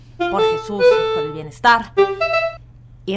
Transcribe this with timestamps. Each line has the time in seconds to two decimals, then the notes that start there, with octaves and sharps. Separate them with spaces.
0.20 F4
0.38 A4
0.80 B4
0.91 A4
1.97 G4
2.21 E5
2.33 E5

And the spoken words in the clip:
por Jesús, por el bienestar, y